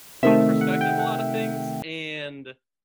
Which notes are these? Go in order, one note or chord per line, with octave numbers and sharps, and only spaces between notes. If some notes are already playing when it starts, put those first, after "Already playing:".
C3 D#3 A3 E5
F#5
G5
F#5
E5